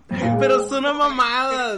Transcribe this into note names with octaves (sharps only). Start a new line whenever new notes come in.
F2
A#2
G#3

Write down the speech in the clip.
Ay, pero es una mamada.